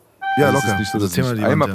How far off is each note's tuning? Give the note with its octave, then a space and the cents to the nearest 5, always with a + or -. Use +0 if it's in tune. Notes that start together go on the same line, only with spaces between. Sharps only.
G5 -5